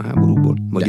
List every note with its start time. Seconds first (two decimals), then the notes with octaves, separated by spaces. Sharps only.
0.16 G#2 E3
0.37 D3